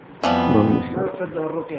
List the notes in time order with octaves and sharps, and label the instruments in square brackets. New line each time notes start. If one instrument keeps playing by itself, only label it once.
[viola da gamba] F2 B3 [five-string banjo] E3 F3 G3